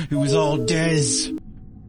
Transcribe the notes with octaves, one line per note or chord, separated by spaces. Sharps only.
D#5
G#4
D#4
A4
D#4
A4
C4
D#4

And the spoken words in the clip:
It was all Dez.